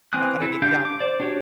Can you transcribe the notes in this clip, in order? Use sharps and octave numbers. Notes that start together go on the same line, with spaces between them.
E3 C4 G#5 D#6 F#6
E4 A4
D3 D4 G4 F5 G6
D6
C5 D5
D4 F#4 G4 C#5